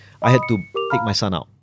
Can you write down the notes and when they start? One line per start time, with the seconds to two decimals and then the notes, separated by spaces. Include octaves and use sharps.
0.22 D#5 B5 D#6
0.43 C#7
0.74 G4 A#4 D6 F7
0.90 F5 A#5 B5 F6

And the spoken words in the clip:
I had to take my son out,